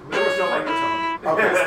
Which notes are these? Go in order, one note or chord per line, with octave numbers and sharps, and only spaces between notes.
C#5
E4